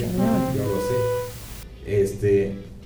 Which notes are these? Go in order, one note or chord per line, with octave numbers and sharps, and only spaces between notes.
B2 C4
C3
C3
B4